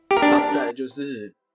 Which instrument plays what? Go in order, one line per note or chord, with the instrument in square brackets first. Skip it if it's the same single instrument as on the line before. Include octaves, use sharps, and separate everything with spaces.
[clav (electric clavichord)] G4
A#4
D4